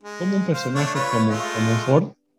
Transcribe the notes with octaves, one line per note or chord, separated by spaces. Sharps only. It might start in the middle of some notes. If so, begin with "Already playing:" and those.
G#3
C5 F5
A3 D4 C#5
F4 B4 C#5
G#3 A3 F4